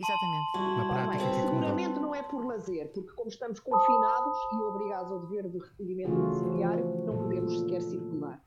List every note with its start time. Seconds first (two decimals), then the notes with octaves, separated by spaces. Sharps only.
0.03 A5 C6 F#7
0.54 G3 E4 F#4
1.18 B3 C4
3.70 C5 A5 B5 D#6
6.04 C#3 E3 A3 F4 F#4 G#4
6.43 F3
7.11 A#2 A4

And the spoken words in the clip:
Exatamente. Na prática, bem, que seguramente não é por lazer, porque como estamos confinados e obrigados ao dever de recolhimento domiciliário, não podemos sequer circular.